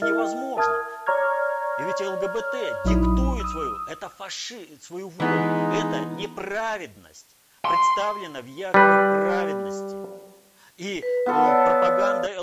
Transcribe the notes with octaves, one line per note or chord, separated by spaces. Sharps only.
E4 A#4 D#5 E5 F6
G5
A#4 E5 A5 D#6 F6 G#6
C#5 D5 A#5 C#6 F6 G#6
A#1 F#3 D#4 E4 B5 D#6
D#6 E6
E3 G#3 B3 D#4
C6
G3 B4
B4
B3 F4 A4
C#5 D5 E6